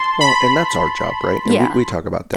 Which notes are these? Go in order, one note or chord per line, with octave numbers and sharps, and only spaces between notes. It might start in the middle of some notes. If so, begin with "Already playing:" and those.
Already playing: A5 C6
B5